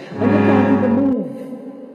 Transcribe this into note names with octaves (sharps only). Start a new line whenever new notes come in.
G#2 C#3 F#3